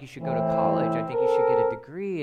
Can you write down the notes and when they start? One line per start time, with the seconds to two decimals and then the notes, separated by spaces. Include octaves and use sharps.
0.19 A2 E3 C4
1.10 C4 A4 A#4